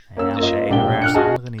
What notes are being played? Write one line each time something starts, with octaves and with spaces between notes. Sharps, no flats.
A#3 C#4 E6
A#3 F4 D#5
E1 A#1 D4 G4 G5 G7
F6 F#6 C#7
F#4 G#4 D#5 G#5 A5